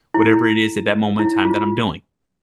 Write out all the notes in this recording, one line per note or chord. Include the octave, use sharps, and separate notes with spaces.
E4
E4
F4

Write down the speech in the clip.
whatever it is at that moment in time that i'm doing.